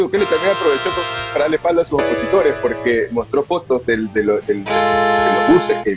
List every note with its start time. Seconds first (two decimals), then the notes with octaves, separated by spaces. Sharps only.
0.18 F4 G4 A#4 C5 E5
1.99 E4 G#4 B4 C#5 D5
4.66 G#3 F4 A4